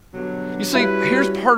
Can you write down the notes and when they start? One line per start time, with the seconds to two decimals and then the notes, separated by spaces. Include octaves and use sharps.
0.14 G2 B2 D3 F#3
0.74 G3 C#4 E4 F#4 B4